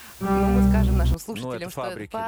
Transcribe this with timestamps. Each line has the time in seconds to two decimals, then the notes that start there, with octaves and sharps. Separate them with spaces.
0.22 C2 B2 G3